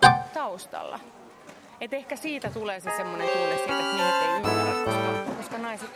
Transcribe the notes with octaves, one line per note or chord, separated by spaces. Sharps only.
C5 F#5 G5 A5 D6
G#4 D#5 A#5
G4 C5 C#5
C#4 G4 B5 F6
C5 A5
G#2 B3 E4 A4 E6
A2 G3 G5